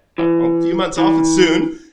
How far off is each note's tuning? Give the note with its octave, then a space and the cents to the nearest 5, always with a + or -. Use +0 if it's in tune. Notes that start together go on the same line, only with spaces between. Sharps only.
E3 +30
E3 -25